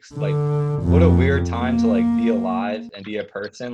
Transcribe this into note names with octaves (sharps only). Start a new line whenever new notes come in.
D3
F2
A#3